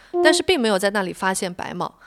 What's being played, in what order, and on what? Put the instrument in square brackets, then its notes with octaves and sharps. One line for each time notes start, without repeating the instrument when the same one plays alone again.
[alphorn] F4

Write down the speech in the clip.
但是并没有在那里发现白帽。